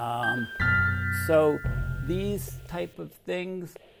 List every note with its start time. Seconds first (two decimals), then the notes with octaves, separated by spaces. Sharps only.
0.23 G6
0.60 F#2 B2 F6 A6 B6
1.64 F1 B1